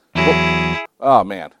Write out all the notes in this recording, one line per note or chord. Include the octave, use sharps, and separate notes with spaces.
E2 F#3 E4 G#4